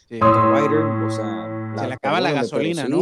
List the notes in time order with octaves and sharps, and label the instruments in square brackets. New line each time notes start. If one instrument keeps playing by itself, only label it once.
[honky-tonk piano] A2 C#5 C6 D#6 E6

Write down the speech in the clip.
Contra Ryder, o sea... se le acaba la gasolina, ¿no?